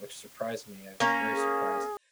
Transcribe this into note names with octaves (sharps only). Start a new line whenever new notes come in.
A#3 C#4
G#4